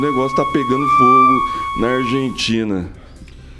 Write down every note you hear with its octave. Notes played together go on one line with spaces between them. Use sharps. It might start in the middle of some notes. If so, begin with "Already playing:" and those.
Already playing: C#6
C#6
D6
C#6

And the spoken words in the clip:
negócio está pegando fogo na Argentina.